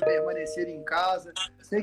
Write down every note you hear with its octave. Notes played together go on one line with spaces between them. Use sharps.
A#4 D#5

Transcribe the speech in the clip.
permanecerem em casa. Sei